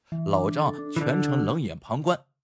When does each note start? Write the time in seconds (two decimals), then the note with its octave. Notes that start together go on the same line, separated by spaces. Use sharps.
0.12 E3
0.33 D4
0.56 A4
0.78 D4
0.96 E3
1.01 D3 D5
1.23 D4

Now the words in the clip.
老张全程冷眼旁观，